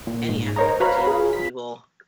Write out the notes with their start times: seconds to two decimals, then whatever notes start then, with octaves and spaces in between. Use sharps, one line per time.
0.07 A#2
0.29 G#2
0.56 A#4 C5 C#5 D#5 A#5
0.80 F#4 B4 C#5 F5 A#5 B5
1.07 F4 G#4
1.33 B6